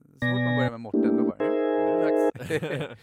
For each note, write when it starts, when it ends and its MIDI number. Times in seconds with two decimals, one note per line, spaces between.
0.22 0.68 47
0.22 0.68 59
0.22 0.68 74
0.22 0.68 80
0.22 0.68 94
0.94 1.30 57
0.94 1.30 58
0.94 1.30 62
0.94 1.30 64
0.94 1.30 67
1.40 2.29 63
1.40 2.29 68
1.40 2.29 70
1.40 2.29 72
1.40 2.29 76
1.40 2.29 80